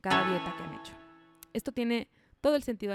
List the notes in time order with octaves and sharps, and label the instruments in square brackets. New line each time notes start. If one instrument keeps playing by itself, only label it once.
[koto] E3 A4 B4 C#5